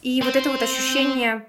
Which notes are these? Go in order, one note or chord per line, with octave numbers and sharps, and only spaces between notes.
C4 C5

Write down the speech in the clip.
И вот это вот ощущение,